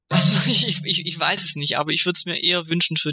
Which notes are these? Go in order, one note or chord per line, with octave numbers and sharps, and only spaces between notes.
D3 D#3 F3 F#3 E5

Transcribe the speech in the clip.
Also ich, ich, ich weiß es nicht, aber ich würde es mir eher wünschen für